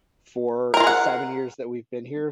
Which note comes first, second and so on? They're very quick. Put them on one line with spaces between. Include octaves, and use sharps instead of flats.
A#4 A#5 F4 G#4 F#5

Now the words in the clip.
for the 7 years that we've been here.